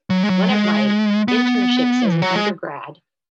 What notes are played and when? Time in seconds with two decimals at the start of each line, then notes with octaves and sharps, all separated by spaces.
0.10 F#3
0.23 G#3
0.30 F#3
0.50 G#3
1.28 B3
2.10 E3
2.22 F#3
2.36 G#3